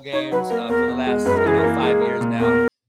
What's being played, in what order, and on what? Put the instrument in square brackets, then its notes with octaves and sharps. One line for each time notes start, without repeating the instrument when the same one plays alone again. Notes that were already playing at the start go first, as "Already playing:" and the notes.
[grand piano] D#4 [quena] C#5
[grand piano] F#3 [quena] B4
[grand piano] A#3 [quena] A#4
[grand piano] E2 [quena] A#4
[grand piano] E2
G#3
[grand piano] F#2 [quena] B4
[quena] A#4
[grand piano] E3 [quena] G#4
[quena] A#4
[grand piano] A#3
[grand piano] G#3 [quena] G#4
[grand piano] A#4
A#2
[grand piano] E2 [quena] A#4